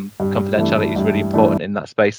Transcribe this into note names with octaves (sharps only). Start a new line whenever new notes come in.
G2
E3 A3 D4
G2
E3 A3 D4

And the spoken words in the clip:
confidentiality is really important in that space.